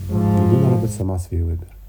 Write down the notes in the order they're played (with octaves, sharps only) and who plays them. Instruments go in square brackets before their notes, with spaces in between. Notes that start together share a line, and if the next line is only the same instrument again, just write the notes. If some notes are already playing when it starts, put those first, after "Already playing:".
[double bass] G#2 [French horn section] F3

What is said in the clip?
Ну, Людина робить сама свій вибір.